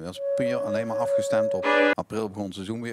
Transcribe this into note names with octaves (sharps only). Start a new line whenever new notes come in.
C#5
D4 G#4 B4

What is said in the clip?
Dat was puur alleen maar afgestemd op april begon het seizoen weer.